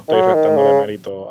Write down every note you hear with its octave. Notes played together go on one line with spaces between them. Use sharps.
D#3
F#3
D#3
C#3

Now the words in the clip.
estoy restándole mérito